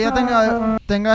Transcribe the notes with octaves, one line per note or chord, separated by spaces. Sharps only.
C#4
C4
B3
A#3
A3